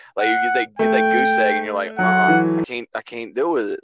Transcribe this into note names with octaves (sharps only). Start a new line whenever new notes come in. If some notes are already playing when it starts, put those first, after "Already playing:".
F#5
A3 G5
F#3 F#5
E3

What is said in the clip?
Like you get that get that goose egg, and you're like, uh, uh-uh, uh I can't, I can't deal with it.